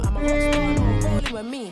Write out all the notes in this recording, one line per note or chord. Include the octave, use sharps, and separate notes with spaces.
D4
G#2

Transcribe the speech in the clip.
I'm a rock star, no rolling with me.